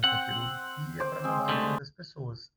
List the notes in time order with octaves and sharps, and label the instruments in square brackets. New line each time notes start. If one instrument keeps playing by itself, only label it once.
[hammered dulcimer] C4 [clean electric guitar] F#5
[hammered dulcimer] C5 D6
G#3 C4
[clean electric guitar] D3 G3 A3